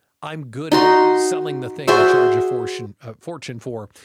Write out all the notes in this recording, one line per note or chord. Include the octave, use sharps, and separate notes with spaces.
D#4 F#4 C6
F#4 G#4 C5 E5